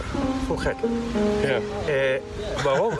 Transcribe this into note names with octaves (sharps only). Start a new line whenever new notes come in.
C#4
C4
A#3
G#3